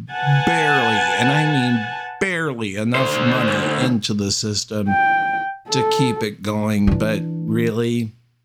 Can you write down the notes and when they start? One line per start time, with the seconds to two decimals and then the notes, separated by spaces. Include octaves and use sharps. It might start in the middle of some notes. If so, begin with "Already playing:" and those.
0.11 B4 F#5 G#5 A5
2.95 D2 C5
4.89 G5
5.69 A4
6.87 E3 D4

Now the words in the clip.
barely, and I mean barely, enough money into the system to keep it going, but really,